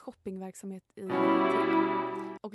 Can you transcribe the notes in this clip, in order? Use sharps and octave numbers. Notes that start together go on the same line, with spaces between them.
B2 G3 C#4 E4 F#4